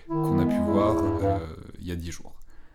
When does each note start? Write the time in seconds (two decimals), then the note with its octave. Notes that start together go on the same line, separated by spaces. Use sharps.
0.08 D#3 E4
0.27 B3
0.46 G#3
0.64 E2 E4
0.83 E2
1.01 G2
1.19 G2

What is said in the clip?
qu'on a pu voir euh, il y a dix jours.